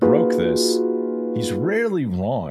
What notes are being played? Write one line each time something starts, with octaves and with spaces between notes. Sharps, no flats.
A#3 D#4 F4 F#4 G#4 B4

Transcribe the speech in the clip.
broke this. He's rarely wrong.